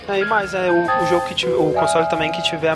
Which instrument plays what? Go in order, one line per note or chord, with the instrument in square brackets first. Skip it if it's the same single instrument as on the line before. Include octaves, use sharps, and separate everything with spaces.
[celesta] F6 G#6
A5 G6
C5 G5 A5 D#6 G#6 A6
F#4 B4
D5 E5 G#5 D#6 F6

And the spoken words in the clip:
É, e mais, é, o, o jogo que tiver, o console também que tiver a